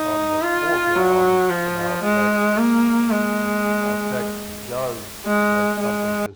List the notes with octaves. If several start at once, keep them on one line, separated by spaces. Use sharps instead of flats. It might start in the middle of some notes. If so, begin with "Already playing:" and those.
Already playing: D#4
F4
F#3
F3
G#3
A#3
G#3
G#3
G#3